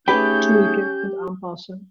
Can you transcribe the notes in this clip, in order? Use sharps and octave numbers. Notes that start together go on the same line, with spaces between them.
A3 C#4 D#4 G4 G#4 B4 G5 G6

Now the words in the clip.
tweaken, kunt aanpassen.